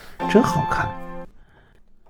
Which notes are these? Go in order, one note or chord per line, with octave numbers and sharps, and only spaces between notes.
F3 C4 C5 A5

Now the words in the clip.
真好看。